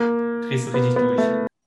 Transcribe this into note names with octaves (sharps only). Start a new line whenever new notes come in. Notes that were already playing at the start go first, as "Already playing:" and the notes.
Already playing: A#3
B3
B3
A3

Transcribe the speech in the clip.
drehst du richtig durch.